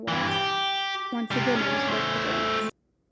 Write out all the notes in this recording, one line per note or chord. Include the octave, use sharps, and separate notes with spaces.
G2 E3
G4
C3 G3
C#4 D4
A3 C5